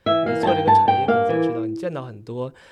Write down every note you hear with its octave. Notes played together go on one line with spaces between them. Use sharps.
E3 E5
A#3 F5
A5
G2 G5
G2 A5
G2 G5
A#3 F5
E3